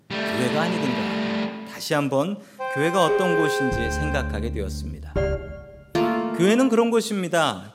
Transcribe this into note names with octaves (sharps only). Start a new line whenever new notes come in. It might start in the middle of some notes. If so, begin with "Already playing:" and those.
G3 A3
C5 G5
G4 G#4
D2
C#2 G4 D5 F#5 F6
A3 A#3 F4